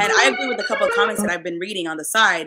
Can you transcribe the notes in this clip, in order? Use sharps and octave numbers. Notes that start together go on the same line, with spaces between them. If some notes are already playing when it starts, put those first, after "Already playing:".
A4
G4
F#5
F#6
C#5
A#4
G#3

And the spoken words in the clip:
And I agree with a couple of comments that I've been reading on the side,